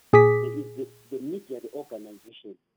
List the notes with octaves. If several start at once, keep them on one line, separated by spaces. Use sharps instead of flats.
A#2 G#4 D6 D#6 B6